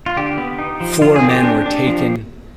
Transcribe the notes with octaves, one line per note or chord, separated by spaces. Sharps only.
F4
D3 G4
B3
D#4
F3
F3 F4
G#4
C4
G4
D4
D4
F3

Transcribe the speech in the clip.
Four men were taken